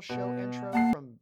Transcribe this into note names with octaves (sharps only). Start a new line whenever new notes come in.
B2
A#3 F#5 A5 C7